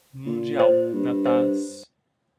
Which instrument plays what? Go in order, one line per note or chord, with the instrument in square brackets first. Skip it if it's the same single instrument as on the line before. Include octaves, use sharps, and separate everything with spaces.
[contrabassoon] A#2
[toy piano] C5
[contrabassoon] G2
[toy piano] C5